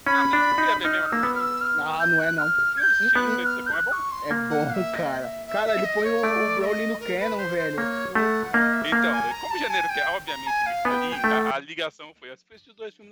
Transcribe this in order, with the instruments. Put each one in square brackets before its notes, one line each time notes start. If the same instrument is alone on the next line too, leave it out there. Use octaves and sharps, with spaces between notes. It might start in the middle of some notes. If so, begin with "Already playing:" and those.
[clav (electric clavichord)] C#4 [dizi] B5
[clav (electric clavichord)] D4
D#4
[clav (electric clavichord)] D#4 [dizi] F6
[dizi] D#6
[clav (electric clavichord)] A#3 [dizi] E6
[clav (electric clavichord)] B3
[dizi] F6
E6
F6
G6
F#6
F6
G#6
G6
[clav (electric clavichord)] B3 [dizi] F#6
[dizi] F#6
F6
G6
F#6
C#6
C6
[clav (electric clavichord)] A#3
[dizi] F#5
F5
E5
D#5
E5
E5
E5
D#5
C#5
[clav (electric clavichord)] A3 [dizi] D5
[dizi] E5
D#5
A#4
B4
C5
C5
[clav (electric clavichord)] A#3 [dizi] C#5
[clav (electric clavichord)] A3 [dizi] F#5
[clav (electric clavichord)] A#3 [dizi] D#5
[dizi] E5
[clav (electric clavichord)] A#3 [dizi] F5
[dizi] G#5
A#5
A5
G#5
G5
A#5
G#5
F5
[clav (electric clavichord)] B3 [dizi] G#5
[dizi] G5
G#5
G5
[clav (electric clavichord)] A3